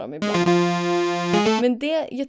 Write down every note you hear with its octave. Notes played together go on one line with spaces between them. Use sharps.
G#3
F3 F4
F3 F4
G#3 G#4
A3 A4